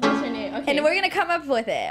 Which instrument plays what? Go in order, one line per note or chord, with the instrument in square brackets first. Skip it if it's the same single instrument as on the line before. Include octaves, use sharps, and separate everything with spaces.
[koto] A3 C#4 E4 F4 G4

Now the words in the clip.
What was her name? Okay. And we're gonna come up with it.